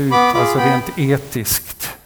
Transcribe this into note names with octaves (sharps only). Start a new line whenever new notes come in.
B3 B5 D6
F4 G#4 B5 D6
B3 G5 B5